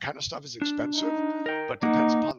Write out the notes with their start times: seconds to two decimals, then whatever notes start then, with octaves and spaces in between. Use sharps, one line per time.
0.62 D4
0.97 D#4
1.46 A#4 G5
1.83 A#3 D#4 F#5